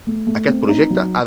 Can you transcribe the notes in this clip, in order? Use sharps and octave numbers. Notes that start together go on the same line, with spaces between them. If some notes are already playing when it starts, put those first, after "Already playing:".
A3
A3
C4
D#4
F#3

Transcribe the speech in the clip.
aquest projecte ha